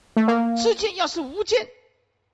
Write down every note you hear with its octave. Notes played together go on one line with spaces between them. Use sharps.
A3
A#3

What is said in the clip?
知见要是无见，